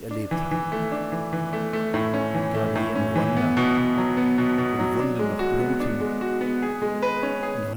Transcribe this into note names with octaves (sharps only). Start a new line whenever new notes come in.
D4
E3
E3
A3
D4
E3
E3
A3
A3
A2
C#4
E3
A3
A2
C#4
E3
B3
B2
B2
F#3
B3
B2
B2
F#3
D4
G#3
F#4
B3
D4
G#3
F#4
B3
G#4
G#3
B4
C#4
G#4